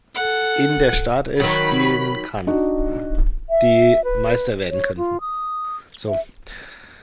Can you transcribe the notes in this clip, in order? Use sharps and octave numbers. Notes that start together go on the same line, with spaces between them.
A4 F#5
D#3 F#3 B5
D4 D#4 F#4
E5
B4
C#5
F4
D#6
E5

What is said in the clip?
in der Startelf spielen kann, die Meister werden könnten. So.